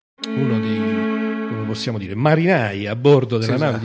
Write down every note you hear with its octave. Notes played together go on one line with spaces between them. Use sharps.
A3 C#4